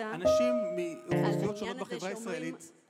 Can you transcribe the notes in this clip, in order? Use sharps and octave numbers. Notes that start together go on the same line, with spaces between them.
D#5
D3 F3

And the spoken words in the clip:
אנשים מאוכלוסיות שונות בחברה הישראלית,